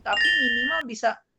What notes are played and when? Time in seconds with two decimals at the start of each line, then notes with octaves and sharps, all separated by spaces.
0.13 F7
0.17 A#6
0.21 A6
0.25 G7